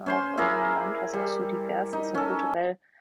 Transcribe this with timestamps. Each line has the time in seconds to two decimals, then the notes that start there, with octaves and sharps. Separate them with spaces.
0.06 C#4 C5 C6
0.37 E4 G#4 A#4 D5
1.13 G3
1.93 D#4
2.15 C#4 A4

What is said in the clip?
auch ein Land, was auch so divers ist und kulturell